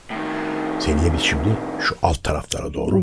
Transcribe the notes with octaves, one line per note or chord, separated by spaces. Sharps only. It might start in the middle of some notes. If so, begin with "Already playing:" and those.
A2 D#3